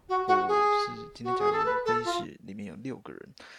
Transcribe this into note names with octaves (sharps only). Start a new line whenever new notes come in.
F#4
F#4
G#4
F#4
G#4
A4
B4
A4
F4